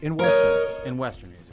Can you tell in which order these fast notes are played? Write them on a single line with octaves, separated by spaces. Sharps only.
A#4 C#5 D#5